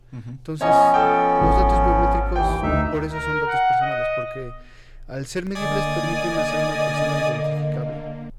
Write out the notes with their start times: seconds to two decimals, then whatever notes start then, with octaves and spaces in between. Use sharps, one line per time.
0.61 F3 B3 C#4 C#5 D#5 G#5
0.94 A4 G5
1.41 G#1
2.36 D#2 E3 G5
2.63 D2 D#4 E5
3.12 A#4
3.48 F#5
3.81 D#5
5.55 D3 A#3 D5 D#5 G#5 D#6